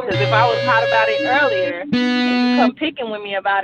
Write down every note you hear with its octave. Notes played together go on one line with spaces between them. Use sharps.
C#5 B5
B3